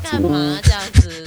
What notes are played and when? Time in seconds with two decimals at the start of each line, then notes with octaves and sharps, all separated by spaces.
0.12 A#2
0.18 G2
0.23 F3
0.29 D3